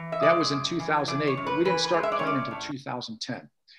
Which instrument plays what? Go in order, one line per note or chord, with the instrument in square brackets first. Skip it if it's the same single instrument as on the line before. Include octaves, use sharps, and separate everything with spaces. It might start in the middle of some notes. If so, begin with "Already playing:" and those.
Already playing: [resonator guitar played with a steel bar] E3
E5
G#3 D5
F#2
E3
E3 D5
C#5
F#2
B4
E3 B4
B4
G#3
E5
D5
C#5
C#4 D5
A2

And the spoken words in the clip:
that was in 2008, but we didn't start playing until 2010.